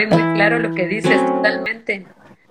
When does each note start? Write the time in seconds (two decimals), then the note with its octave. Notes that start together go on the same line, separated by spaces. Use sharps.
0.11 E3 E4
1.04 F#3 A3 C4 C#4